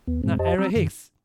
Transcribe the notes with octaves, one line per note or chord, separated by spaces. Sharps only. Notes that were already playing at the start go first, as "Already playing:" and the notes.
D#2 B3
G2 A#2 G#3 C4
F2 G4 C5 D#5 A5
F#3 C4 A#5 E6
F#2 D#3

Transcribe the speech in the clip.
那 Aaron Hicks